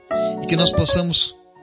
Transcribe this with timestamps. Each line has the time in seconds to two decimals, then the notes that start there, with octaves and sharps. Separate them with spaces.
0.11 B2 F#3 A3 D4 F#4 E5
0.58 C#5
0.73 D5
0.89 C#5